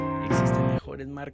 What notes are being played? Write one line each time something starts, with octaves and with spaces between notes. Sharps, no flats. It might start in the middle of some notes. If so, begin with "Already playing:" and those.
Already playing: F#2 D#3 F#3 C5 C6
C2 A#2 F3